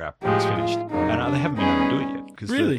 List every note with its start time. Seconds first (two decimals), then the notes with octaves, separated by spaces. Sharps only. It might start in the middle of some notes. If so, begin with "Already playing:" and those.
0.23 A2 F3 G#3 G4
0.57 F4
0.91 F2 C#3 F#3 A#3 D#4
1.24 D4
1.57 G3 B3 C#4 D#4 G#4 B4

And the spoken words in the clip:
app when it's finished. And uh, they haven't been able to do it yet because Really?